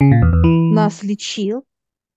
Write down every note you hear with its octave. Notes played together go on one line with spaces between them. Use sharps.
C#3
A#2
E2
E2
E3